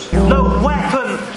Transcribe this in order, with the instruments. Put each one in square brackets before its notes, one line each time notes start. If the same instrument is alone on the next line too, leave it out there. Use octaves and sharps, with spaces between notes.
[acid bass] B1 [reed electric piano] E3 F3 G3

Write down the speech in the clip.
no weapon,